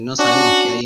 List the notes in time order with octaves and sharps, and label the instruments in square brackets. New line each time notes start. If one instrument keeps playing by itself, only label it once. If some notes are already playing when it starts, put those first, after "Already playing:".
[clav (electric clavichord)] C#4 D4 [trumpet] F#4